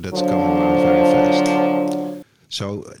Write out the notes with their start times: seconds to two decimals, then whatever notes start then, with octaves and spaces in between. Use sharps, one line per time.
0.13 D3 F3 F#3